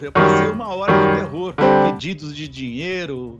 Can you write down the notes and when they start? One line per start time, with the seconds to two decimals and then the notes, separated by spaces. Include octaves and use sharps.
0.15 F#2 D#3 G3
0.88 F#2 D#3 G3
1.58 D3 G3 C4